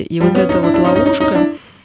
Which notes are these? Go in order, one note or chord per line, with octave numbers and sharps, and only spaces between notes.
F3 G3
B3 C#4
C#4 D#4
D4 E4
D4 E4
C#4 D#4
C#4 D#4
C#4 D#4
C#4 D#4
D4 E4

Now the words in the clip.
И вот эта вот ловушка,